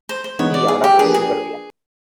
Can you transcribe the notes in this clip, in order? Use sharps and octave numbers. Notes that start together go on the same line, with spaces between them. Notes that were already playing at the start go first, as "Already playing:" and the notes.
C5
C5
E3 G#3 B3 D#4 C#5
D5
G#4
G4
F3 A#3 D4 G4 G#4 B4
G#4